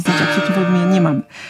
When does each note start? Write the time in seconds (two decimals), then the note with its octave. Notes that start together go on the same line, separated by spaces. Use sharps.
0.05 A#2 D3 D#3